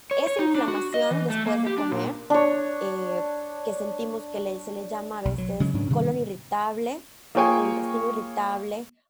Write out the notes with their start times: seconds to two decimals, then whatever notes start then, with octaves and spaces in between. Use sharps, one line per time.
0.11 C#5
0.27 C#5
0.39 D#4
0.55 D4
0.68 F#4
0.94 D#5
1.11 E3
1.30 A3
1.46 A#3
1.66 G4
1.78 D4
1.92 A#2
2.30 D4 C#5
5.25 B1
5.38 F#3
5.60 C#3 F#3 G#3
5.74 G#2 C#4 D4
5.90 C3 D#3 G3 A3
7.35 A#3 F4 G#4 C#5 G5 G#5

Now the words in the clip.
esa inflamación después de comer, eh, que sentimos que se le llama a veces colon irritable o intestino irritable